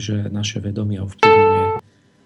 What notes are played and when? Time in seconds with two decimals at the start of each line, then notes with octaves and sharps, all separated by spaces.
1.23 A4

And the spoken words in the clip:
že naše vedomie ovplyvňuje